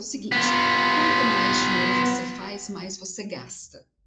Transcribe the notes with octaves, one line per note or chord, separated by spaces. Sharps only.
B3 F4